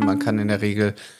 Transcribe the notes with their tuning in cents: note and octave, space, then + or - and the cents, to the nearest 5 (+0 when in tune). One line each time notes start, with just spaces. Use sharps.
D4 -45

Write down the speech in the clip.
Man kann in der Regel